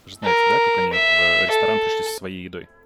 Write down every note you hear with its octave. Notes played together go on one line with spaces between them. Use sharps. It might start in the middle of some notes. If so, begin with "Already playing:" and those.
A#4
E5
A4